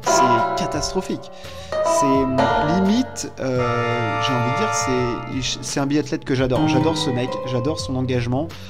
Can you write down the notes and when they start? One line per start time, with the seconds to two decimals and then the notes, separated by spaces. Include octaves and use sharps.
0.06 F#3 G3 E4 F4
1.72 D#5
1.86 E4
2.38 A#3 D4 A#4
3.58 A4 D5 F5 A#5 D#6
6.55 D#3
6.81 B4
7.28 C5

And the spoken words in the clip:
C'est catastrophique. C'est hum, limite, euh, j'ai envie de dire, c'est, c'est un biathlète que j'adore. J'adore ce mec, j'adore son engagement,